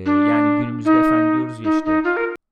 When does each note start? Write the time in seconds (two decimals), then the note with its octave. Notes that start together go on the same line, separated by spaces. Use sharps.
0.06 D4
0.85 D#4
1.64 D#4
1.85 D#4
2.04 F4
2.17 A#4